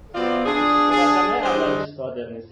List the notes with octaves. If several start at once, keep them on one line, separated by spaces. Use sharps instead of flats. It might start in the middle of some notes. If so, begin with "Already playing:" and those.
F#3 B3 C4 F4 D5
D4 G#4
D4 G#4
E3 G3 D4 C5 D#5